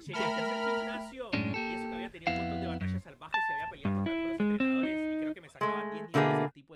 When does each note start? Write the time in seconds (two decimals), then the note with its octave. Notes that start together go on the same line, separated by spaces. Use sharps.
0.13 A3 A#4 E5 G5 B5 F6
1.33 F#2 A2 G#3 C#4 D4
1.54 A#3 G4 A4
2.27 F2 B3 E4 F5
2.81 F#2
3.34 A5
3.85 G2
4.06 E4
4.40 G#3
4.60 C4
4.83 D#4
5.61 G#3 A3
6.14 B2 D3 A3 A#3 G#4